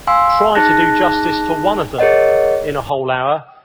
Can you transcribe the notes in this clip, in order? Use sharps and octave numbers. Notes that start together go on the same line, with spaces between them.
F5 G#5 C6 E6
D#4 G#4 A5 F#6 A#6
G#4 A#4 C#5 D#5 F#5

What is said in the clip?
try to do justice to one of them in a whole hour.